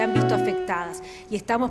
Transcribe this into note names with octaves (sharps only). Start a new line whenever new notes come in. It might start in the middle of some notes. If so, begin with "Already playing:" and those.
Already playing: F#4
B2 A3 C#4 E4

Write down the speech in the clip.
han visto afectadas. Y estamos